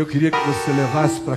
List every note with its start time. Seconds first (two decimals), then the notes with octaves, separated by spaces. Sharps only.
0.33 F#4 G4 A4 A#4 F#5 B5 D#6
0.97 D4 E4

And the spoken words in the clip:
eu queria que você levasse para